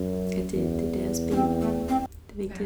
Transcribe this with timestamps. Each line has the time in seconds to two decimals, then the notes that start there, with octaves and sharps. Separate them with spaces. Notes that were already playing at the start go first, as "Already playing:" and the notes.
Already playing: F#2
0.55 E2
1.31 C#4
1.36 C4
1.61 A3
1.89 C4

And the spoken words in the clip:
at det, det er deres baby. Det er vigtigt, Ja.